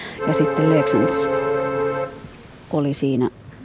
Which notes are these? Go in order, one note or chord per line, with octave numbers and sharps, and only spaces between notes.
C#3 A4 C5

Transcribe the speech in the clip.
Ja sitten Leksans oli siinä